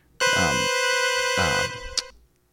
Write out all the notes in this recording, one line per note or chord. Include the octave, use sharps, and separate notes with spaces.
B4 C5 F#6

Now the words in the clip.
um, um,